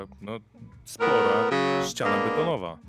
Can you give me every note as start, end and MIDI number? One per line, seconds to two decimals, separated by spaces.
1.00 1.50 45
1.00 1.50 59
1.00 1.50 70
1.50 1.84 49
1.50 1.84 54
2.03 2.48 56
2.03 2.48 58
2.03 2.48 59
2.03 2.48 62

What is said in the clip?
no, spora ściana betonowa.